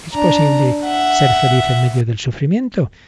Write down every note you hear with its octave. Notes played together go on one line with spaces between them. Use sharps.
D4 A#5
E5 F#5